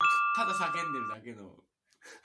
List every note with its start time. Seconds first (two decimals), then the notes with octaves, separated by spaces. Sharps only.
0.01 D6 F6 E7